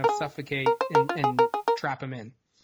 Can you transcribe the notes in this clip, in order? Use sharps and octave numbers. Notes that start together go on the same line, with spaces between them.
A#4
G#4
A#4
C5
A#4
F4
G#4
A#4
G#4
A#4